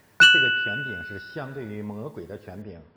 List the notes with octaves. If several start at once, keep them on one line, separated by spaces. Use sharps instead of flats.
F#6 E7 F#7